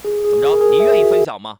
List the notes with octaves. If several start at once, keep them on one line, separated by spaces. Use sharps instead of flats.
G#4
G#4
G#4
A#4
G#4
E5
F#4